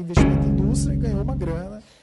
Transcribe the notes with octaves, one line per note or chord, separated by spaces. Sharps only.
F#1 C#2 D#3 C#4